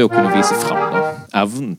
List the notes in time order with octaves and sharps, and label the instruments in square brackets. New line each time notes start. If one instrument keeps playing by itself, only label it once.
[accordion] A#2 F4
G4
G3 A#3
G#4
A#2 A#4
A#4
G3 A#3 G4
G#4
D#3 A#4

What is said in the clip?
ved å kunne vise frem da, evnen